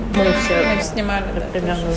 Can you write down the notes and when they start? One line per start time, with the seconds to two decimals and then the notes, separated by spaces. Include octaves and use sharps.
0.16 C4 D5
0.26 D4
0.35 C4
0.45 D4
0.55 C4
0.63 D4